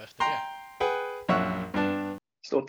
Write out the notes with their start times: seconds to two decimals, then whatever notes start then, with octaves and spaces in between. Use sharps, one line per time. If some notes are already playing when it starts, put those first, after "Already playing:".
0.20 G5 A#5 C6
0.80 G#4 B4 F#5 G5
1.29 A#1 F#2 C#5 E5 F#5
1.74 G2 B3 D4 A5